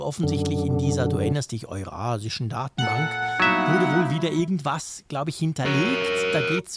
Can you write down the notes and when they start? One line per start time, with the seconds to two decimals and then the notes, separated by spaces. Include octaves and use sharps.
0.23 F#2 D3
2.78 A#2 A4 F#5
3.40 F#3 G3 A#3 B3 D#4 E4 E5
5.66 A#4 C#5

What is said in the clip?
offensichtlich in dieser, du erinnerst dich, eurasischen Datenbank, wurde wohl wieder irgendwas, glaube ich, hinterlegt. Da geht's